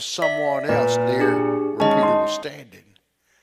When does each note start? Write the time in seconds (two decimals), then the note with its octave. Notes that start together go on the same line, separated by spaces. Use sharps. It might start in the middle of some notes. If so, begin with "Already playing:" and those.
0.22 D5 E5 B6
0.69 A#2 B4
1.20 D4 G4 G#4
1.80 D#3 G#3 C#4 D#5 A5
2.03 D#4 C6